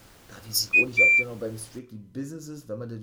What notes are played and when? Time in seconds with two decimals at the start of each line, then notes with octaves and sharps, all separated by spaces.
0.73 D#7
0.97 D7